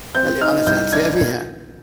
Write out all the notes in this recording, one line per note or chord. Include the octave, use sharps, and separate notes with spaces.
C4 G6
D#4 F6
C2 G6
D4 G#6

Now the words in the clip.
فالإقامة ثلاثة أيام فيها